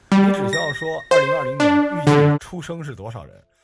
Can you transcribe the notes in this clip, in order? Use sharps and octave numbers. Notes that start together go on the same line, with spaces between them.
G3
A#6
C5
D4
D3